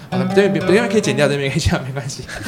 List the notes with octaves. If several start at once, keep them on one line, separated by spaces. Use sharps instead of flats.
F#3
G3
F#3
G3
G#3